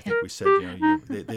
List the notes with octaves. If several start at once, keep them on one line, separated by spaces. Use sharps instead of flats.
A#4
G4
D#4